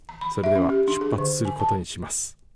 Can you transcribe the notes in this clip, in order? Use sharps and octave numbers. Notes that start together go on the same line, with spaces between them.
A#5
B5
E5
C#4
G4
D4
G#4
D3
G#5
A5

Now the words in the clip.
それでは出発することにします。